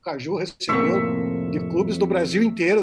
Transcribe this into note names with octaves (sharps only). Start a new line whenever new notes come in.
F2 A2 C3 A#3 E5 C#6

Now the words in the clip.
Caju recebeu de clubes do Brasil inteiro,